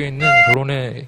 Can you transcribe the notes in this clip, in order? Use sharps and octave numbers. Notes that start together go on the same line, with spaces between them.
F5